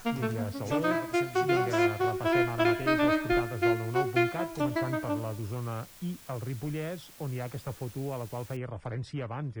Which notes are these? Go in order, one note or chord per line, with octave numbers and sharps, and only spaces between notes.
A#3
A3
A#3
C#4
D4
D#4
E4
F4
F#4
F4
F#4
E4
F4
F#4
E4
F4
E4
F4
D#4
D4
D#4
F4
F4
F#4
F4
E4
D4
E4
D#4
D4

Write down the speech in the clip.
Vinga, salut. Jordi, repassem digitals. Vinga, repassem ara mateix les portades del 99.cat, començant per la d'Osona i el Ripollès, on hi ha aquesta foto a la qual feia referència abans.